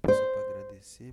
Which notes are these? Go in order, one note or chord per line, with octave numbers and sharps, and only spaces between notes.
C5